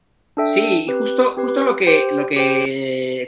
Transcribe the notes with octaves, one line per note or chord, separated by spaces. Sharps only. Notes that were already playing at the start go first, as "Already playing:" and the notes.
D4 A4 E5 G5
C4 G4 B4
C4 G4 B4
G4 C5 G5
G4 C5 G5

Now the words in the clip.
Sí, justo, justo lo que, lo que